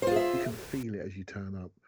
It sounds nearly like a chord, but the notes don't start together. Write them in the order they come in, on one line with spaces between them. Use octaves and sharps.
C5 F4 G#4 E5